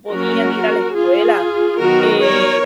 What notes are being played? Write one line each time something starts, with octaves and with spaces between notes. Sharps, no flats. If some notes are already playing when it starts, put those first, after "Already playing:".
F#3 A#3 C#4 F#4 A#4
F4 G#4
D#3 F#3 B3 F#4 A#4
A#4 C#5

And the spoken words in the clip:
podían ir a la escuela eh,